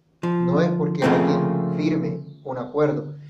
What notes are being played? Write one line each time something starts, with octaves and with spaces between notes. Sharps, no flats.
F3
C#3 F3 A3 A#3 C4